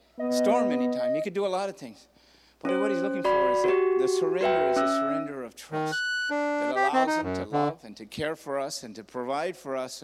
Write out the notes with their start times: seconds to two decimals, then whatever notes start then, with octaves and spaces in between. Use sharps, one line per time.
0.19 B3 D#5
2.65 C#4 C5
3.24 F#4 D5 B5
3.64 F#4 G4
4.41 F#4 B4 E5 G5
4.76 C#4 E5 E6
5.71 D#3
5.92 F#6
6.30 D4
6.75 G4
6.93 C4
7.07 D#4
7.23 F#2
7.52 D3